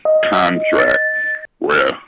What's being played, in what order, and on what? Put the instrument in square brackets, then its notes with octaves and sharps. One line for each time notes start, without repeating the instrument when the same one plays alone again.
[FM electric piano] D#5
[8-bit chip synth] A6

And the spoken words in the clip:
contract where